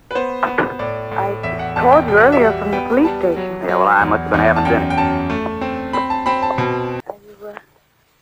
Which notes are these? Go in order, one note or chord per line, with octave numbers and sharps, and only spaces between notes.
B4
B3 C5
B3
A2 D5
A2
E2 E5
F#5
E2 A5
G5
B2 G5
F#5
E5
G3 F#5
B3 G5
G3 A5
F#3
F#3
E2
E2
A5
F#2 G5
G5
F#2 A5
A3
C4
C4 B5
A5
C4 B5
A5
B2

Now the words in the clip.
I called you earlier from the police station. Yeah, well, I must have been having dinner. Are you uh,